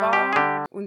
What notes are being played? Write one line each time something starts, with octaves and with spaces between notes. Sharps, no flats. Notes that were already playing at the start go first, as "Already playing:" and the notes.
Already playing: G3
G4
G#4
D3 G4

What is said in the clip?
war und